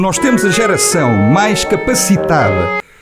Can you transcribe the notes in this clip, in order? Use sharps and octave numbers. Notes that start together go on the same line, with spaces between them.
F#2 E4
F#4
F#2
G#4
F#2
G#4
F#2 A4
D#3
F#2
D#3
F#3
D#2
F#3 G#4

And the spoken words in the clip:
Nós temos a geração mais capacitada